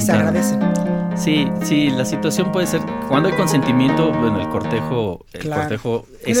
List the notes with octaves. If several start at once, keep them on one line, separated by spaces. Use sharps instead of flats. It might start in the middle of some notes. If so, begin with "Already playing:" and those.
Already playing: G#3
G#2 B3
G#2 C4
F3 D4
F3
G#2
G#2
G#2 D#4
G#2
G#2
D#3
D#2
D#2
D#3 G4
B4
D#3
G#4
D#2
D#2 D#4
D#3
D#3
D#2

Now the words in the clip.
Que se agradecen. Sí, sí, la situación puede ser, cuando hay consentimiento, bueno, el cortejo, el cortejo es,